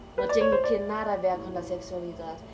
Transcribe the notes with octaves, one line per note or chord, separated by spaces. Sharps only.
B4
D5
C#5
C5
D5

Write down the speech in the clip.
no tiene que nada ver con la sexualidad.